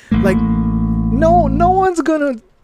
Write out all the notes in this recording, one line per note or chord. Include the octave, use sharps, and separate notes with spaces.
A1 A3 A#3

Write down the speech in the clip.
Like, no, no one's gonna.